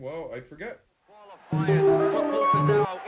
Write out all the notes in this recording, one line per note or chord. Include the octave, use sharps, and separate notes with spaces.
D#3
G4
E4
D#5
D4
C#5
C#6
D3
G#4